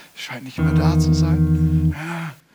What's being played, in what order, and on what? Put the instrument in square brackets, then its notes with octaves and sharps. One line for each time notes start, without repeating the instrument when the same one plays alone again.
[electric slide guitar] E2 D#3